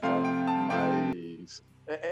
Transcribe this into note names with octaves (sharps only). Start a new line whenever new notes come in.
C3 F3 A3 C4 F5
G5
A5
C3 F3 A3 C4 G5